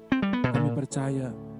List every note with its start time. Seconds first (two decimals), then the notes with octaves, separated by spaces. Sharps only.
0.12 C4
0.22 G3
0.33 B3
0.44 B2
0.54 A#2